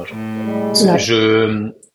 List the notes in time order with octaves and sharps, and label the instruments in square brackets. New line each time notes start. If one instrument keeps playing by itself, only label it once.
[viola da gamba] A2
[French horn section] G3 G#3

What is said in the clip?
C'est dommage. Je,